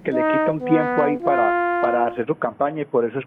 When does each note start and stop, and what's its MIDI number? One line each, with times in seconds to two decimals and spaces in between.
0.13 0.52 63
0.61 1.17 59
1.21 2.18 65